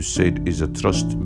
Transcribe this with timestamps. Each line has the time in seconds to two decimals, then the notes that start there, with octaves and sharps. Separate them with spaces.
0.16 C3 E3 D4
0.87 C#4
0.94 A2 E3 D4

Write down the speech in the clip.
said is a trust